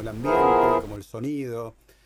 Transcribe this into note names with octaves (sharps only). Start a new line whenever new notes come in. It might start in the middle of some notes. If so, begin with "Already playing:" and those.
F3 B3 E4 G#4 A#4 C5